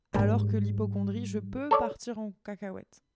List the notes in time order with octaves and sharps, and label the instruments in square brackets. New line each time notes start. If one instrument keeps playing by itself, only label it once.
[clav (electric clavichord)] A#1 [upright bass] G#2 G3
[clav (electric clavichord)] A4 C#5 D5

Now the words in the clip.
Alors que l'hypochondrie, je peux partir en cacahuète.